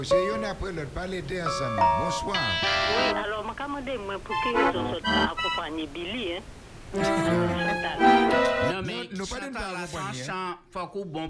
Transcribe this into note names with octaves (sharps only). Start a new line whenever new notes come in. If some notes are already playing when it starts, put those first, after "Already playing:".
C#5
C#5 D6 E6
E5 A#5
E4
G4 D5 F5
G#3 D#4 E5
A5 C6
C#4 F4 A4 B4
G#2 B2
D#2 G3 A3 B5 G6
B5 E6
G3 E4
F3
G#5
A#3 B3 E4 G4 G5
C4 B4 D#5 E5